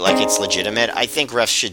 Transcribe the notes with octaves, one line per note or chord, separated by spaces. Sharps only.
C4 D4 D#4 G#4 A#4 C#5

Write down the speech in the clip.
like it's legitimate. I think refs should